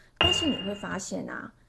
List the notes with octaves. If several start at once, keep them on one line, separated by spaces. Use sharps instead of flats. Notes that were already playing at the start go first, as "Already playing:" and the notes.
F7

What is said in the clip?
但是你会发现啊。